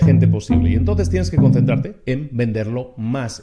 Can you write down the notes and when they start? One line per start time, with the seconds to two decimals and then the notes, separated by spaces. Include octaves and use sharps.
0.02 G#2 E3
0.50 F1 A#3 B3
1.38 B2 D3 G3 C4